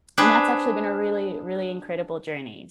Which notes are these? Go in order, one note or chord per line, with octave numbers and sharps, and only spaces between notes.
D4 G#4 B4 C5